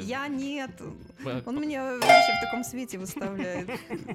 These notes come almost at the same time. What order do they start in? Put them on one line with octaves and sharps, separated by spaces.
A5 G5 F5